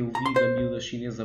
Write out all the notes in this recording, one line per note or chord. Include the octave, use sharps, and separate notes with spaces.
A#5
C6
C5